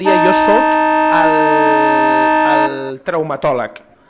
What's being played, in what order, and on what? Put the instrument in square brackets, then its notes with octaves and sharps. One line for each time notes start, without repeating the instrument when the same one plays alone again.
[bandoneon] D#4 A5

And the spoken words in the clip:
dia, jo sóc el, el traumatòleg,